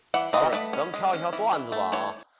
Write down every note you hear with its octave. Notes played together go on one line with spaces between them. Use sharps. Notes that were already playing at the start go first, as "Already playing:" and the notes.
E3 F#5
E3 D#5
A3 B4
C#4
G#3
C#4
E3
E3
A3
E3 C#5